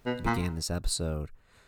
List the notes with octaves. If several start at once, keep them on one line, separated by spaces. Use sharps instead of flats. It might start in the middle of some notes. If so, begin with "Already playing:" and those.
B2
A#2